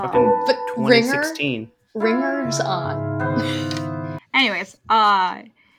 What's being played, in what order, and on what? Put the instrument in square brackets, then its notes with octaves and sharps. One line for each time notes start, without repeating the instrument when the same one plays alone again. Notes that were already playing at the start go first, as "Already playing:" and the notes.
[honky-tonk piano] B4 A5
[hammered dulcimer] E4 F4 E5
[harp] C#3 G#3 A#3
G#2
[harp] D#3 D6 [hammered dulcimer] B3 C5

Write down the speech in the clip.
Um, Fucking but Ringer, 2016. Ringer's on. Anyways, uh